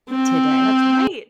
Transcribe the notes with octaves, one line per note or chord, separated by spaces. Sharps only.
C4